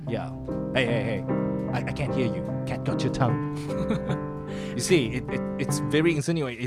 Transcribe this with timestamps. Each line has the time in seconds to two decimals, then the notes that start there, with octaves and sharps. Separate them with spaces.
0.07 C3
0.48 D#3 G3 C4
0.88 C3
1.27 D#3 G3 C4
1.68 C3
2.08 D#3 G3 C4
2.48 C3
2.88 D#3 G3 C4
3.28 D3
3.68 G3 C4
4.09 D3
4.48 G3 C4
4.89 D3
5.28 G3 C4
5.69 D3